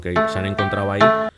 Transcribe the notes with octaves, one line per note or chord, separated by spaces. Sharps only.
A3
G4
A3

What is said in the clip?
que se han encontrado ahí